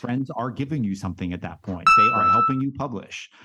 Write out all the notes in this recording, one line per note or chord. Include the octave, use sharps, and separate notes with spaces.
E6